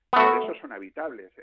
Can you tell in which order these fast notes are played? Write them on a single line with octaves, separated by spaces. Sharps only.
B3 A3 F#4